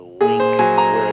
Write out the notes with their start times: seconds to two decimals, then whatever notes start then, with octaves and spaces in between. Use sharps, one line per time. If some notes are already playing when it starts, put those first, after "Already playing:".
0.21 A#2 G#4
0.40 C5
0.59 F#3 G#5
0.78 A#5